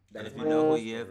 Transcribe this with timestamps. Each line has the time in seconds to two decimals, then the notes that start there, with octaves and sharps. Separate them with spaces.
0.20 A#2
0.26 E2
0.32 C#3
0.38 D#3